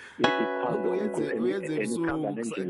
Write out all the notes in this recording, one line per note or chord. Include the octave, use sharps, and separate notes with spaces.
C#4 F#4 B4 E5 G#5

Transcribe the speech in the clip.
i- ikhombe uyenze omkhulu, uyenze and- and ikhamba ebusuku nendleleni.